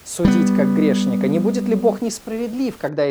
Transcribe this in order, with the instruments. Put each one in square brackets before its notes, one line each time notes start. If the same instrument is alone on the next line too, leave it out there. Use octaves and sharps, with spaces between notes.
[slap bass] G3 B3